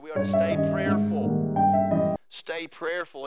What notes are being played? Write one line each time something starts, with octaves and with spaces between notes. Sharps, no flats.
G2 C#5
E5
D#3 G3 C#4 D#5
G#2
D#3 G3 A#3
G2 G5
E5
E3 G3 D#5